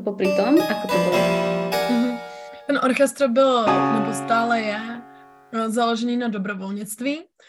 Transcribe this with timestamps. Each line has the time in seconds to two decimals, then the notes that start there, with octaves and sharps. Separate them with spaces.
0.25 D4
0.57 D#5 G#5
0.89 F3 D4 B4
1.12 F3 G3 A#3 E4 F4
1.72 A#4 D5 F#5 G#5
3.67 C#3 F#4 C#5 G#5 A5 D#6